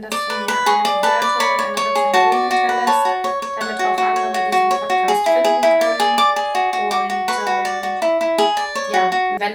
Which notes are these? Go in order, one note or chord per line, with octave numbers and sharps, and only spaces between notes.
D5
B4
B4
G#4 C#6
D5
B4 A5
D5
C#5 B5
C#5
C#5
G#4
F#4 A5
D5
F#4
B4
C#5 A5
F#4
C#5
C#5
C#5 F#5
F#4
F#4
C#5
F#4
F#4
C#5
F#4
G#4
E4
G#4
E4
D5
G#4
D5 D6
G#4
F#4
F#4
F#4 D6
F#4
B4 C#6
F#4
D5
F#4
E4
E4
G#4
D5
C#5
F#4
F#4